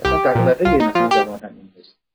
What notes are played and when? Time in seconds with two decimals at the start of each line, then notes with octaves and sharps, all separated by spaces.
0.05 C2 G4
0.35 A#2 F3
0.65 C2 F4
0.80 D#4
0.95 A#2 F3 F4
1.11 G4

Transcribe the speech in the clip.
اصلا دغدغه یه نسل جوان هم این نیست.